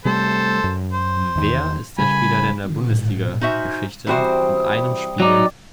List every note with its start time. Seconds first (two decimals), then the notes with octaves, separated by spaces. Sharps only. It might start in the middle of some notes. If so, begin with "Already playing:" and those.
0.05 C3 G3 A3 A4 C5
0.64 F#2
0.93 C5
1.35 E2 D#3
1.98 C#3 G3 G#5 B5
3.41 D#4 F#4 C5 E5 G#5 F6
4.07 C3 E3 G3 F#4 C5 G5 D#6
5.20 F#3 D#4 D5 D#5 D6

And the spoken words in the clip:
Wer ist der Spieler, der in der Bundesliga-Geschichte in einem Spiel